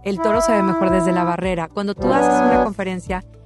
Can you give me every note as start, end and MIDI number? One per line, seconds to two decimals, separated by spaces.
0.18 1.29 64
1.98 2.11 43
1.98 2.11 47
1.98 2.11 53
1.98 2.11 55
2.11 2.63 54
2.11 2.63 59
2.11 2.63 62
2.11 2.63 80